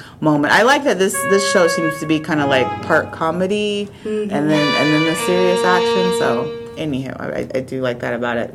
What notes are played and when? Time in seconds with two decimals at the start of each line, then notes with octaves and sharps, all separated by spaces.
1.14 C#5
2.37 G2 A#2 F3 E4 G#4
2.77 G2 G3 A#3
4.49 B4 D5
5.16 A#3